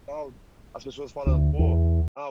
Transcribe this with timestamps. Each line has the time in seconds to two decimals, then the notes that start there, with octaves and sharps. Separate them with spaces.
1.26 D2
1.59 E2